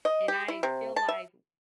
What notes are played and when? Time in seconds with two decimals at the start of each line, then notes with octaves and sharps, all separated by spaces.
0.05 D#5
0.28 G4
0.48 E4
0.63 C3
0.96 A5
1.08 E5